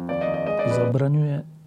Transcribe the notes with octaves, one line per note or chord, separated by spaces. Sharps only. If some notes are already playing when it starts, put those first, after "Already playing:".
Already playing: F2
D#2 D5
D#5
D#2
D#5
G#3 D#5
D5
F2
B4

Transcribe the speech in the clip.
zabraňuje